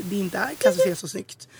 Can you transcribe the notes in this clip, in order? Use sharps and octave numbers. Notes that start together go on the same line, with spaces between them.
C5
C5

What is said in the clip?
det inte är klassificerat så snyggt.